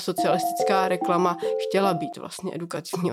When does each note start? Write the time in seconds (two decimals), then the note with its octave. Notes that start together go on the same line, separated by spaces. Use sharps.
0.18 E4 F5
0.31 F#5
0.43 F5
0.60 A4 C5 F#5
1.01 E4 G5
1.42 A4 C5
1.84 E4 F5